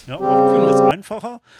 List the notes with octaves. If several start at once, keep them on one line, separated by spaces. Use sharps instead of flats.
C#3 G3 C4 G4